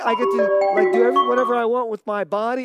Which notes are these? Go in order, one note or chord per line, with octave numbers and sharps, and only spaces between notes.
B5
G4
D5
G5
F#4
F5
C#6
D6